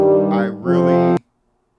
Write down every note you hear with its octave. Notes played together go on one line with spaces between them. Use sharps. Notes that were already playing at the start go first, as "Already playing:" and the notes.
Already playing: G2 D#3 G3
F2 C3 F3 C4